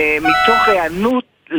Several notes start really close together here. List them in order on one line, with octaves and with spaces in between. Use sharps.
F#5 E6 E5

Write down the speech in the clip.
מתוך היענות